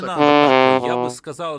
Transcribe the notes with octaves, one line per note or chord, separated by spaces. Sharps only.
D3
C3
B2